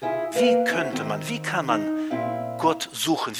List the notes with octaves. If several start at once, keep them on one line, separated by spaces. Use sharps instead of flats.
E4 F4 G#4
A#3 A#4 B4 F5
C#4 E4 F#4 C5
D#3 C4
D#4
A#2 C4 E4 F5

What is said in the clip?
wie könnte man, wie kann man Gott suchen?